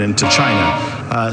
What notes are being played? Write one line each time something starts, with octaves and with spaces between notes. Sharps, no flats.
C#2 D4 D#4 C#5 F5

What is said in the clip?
into China. Uh,